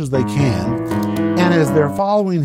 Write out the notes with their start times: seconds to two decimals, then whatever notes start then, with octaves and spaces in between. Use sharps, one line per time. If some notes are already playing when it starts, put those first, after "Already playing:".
0.14 G#2
0.39 A#1
0.65 E3
0.91 G#2
1.16 E3
1.42 C#4
1.67 G2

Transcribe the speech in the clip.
as they can. And as they're following